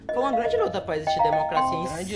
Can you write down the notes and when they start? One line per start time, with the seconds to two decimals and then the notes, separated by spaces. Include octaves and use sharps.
0.09 F4 D#5
0.13 A#4
0.21 D#5
0.33 F5
0.46 D#5
0.58 D#5
1.07 D#5 G5
1.19 F5 A#5
1.32 D#5 G5
1.57 G5 C6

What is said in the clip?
Foi uma grande luta para existir democracia uma em si.